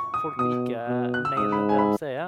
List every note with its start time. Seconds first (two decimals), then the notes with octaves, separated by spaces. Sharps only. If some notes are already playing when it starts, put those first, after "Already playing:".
Already playing: C#6
0.14 D#6
0.38 B2 D#6
0.88 B2
1.14 F#6
1.25 E6
1.37 G#2 D#6
1.52 B5
1.69 G#5
1.78 B5